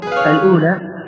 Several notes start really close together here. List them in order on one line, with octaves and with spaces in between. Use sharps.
G#4 B4 F5 C#5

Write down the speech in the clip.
الأولى